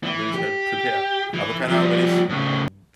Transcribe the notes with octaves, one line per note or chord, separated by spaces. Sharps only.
E3
G4
E3
F3 G3
A2 C#3